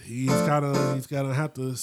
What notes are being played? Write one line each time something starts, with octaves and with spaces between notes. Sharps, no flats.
F3 A3 D4
F3 A3 D4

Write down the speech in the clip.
He's kind of he's gonna have to.